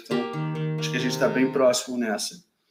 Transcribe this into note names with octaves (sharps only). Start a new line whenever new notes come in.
A#3 G4
D#3
D#3
A#3
C3
C3